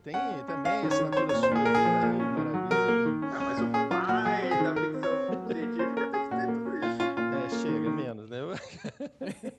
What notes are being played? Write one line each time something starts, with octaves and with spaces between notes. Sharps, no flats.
C#4 F#5
C#4
C#4
C#4 F5
D#3
C#5
D#3
C#5
C4 C5
C#5
A#2
C5
A#2 G#4
A#2 A#4
G#4
F3
A#2
C#4
D#3
F#3
F#3 A#4
A#3
D#3
C#4
C#4
A#2
C#4 G#4
F#3 F4
A#2 F#4
F#3 G#4
C4
G#4
D#3
D#3 A#4
C4
C#5
C4
F#3
A#3
A#3
C#4 C5
C#4 A#4
C#4 G#4
A#2 F#4
A#3
C#4
A#2 F4
C#4 F4
A#2 F4
C#4
A#3
D#3
D#3